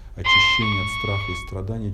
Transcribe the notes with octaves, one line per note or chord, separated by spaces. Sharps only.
C6
C#6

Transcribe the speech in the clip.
очищение от страха и страдания